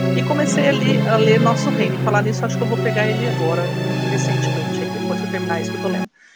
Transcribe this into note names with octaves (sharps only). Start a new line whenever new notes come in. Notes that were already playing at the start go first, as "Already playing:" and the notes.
Already playing: C3 F#3 C#5 E5
C#3 E3 G#3 C5
A4
C3 F#3
E5
F#5
C3 D#3 F#3 A5
G#5
A2 F#3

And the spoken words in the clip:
e comecei a, li, a ler Nosso Reino. E falar nisso, acho que eu vou pegar ele agora, em, recentemente, aí depois que eu terminar isso que eu estou lendo.